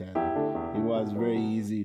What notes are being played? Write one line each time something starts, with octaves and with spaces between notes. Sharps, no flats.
E2 E4 G4
D3 A3 D4
E2
D3 A3 D4
B2
F#3 B3
B2